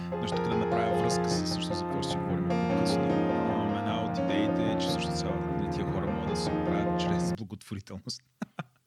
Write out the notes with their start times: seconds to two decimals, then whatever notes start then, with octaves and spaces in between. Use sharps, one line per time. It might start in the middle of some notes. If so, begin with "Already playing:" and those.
Already playing: F2
0.12 F3 G#4
0.32 F2 A#4
0.51 F2 G#4
0.71 F3 F4
0.91 F3 G#4
1.01 F4
1.11 F2
1.31 F2 D#4
1.51 F2
1.70 F3
1.90 C#3
2.10 F2
2.30 F2
2.50 F3 A#3
2.70 G#2 C#4
2.89 G#2 G#4
3.10 F3 D#4
3.29 F3 A#3
3.48 G#2 A#3
3.69 F3 A#3
3.89 F2
4.09 F2
4.17 C#4
4.28 F3 D#4
4.48 F3
4.58 C#4
4.68 F2
4.88 D#2 A#3
5.07 D#2
5.28 F3
5.47 C#3
5.67 D#2
5.88 D#2
6.07 F3 A#3
6.26 F2 G#4
6.46 F2 D#4
6.66 F3 F4
6.86 F3
7.07 F2